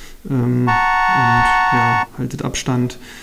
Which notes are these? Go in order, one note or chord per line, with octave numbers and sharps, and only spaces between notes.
F#5 A5 A#5 C#6